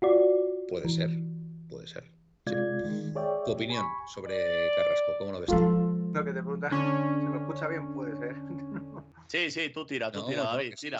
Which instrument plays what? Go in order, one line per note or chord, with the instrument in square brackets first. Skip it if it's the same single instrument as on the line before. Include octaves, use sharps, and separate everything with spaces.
[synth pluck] F4 F#4 D5
E3
[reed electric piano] C3 G#3 F4 D5 G#6
D#3 G#3
G#4 C#5 D5 E5 G5
G4
G#5 B5 C#6
[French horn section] D5
[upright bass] F3 G#3 [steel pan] F4 A4
[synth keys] D3 C#4 D4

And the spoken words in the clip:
Puede ser, puede ser. Sí. Tu opinión sobre Carrasco, ¿cómo lo ves tú? No, que te pregunta. ¿Se me escucha bien? Puede ser. Sí, sí, tú tira, tú No, tira, David, tira.